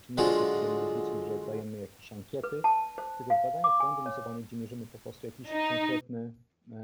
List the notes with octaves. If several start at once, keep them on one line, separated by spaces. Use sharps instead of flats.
D3 F#3 G#3 F4 G#4
B4
A5
C5
F5
D6
G#5
C#5
D#4